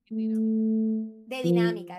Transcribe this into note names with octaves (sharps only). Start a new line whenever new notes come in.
A3
F3